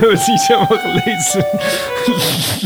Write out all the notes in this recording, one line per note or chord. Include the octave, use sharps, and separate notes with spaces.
G5
G5
F#5
D5
C#5
B4